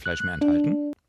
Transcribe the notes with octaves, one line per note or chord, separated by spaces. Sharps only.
F#6
D4